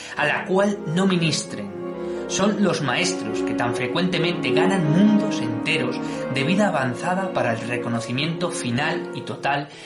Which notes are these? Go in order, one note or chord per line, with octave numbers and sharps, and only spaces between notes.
F3 G#3 C4 F#4
G#4
A#4
C#5
F3 G#3 C4
C#5
A#4
D#4
F#3 C#4 F4
D#3 G#3 C#4 F4
F#4
D#4
D#3 A#3 C#4
D#4
C5
F3 A#3 C#4 C#5
C#5
F3 A#3 C#4
C5
A#4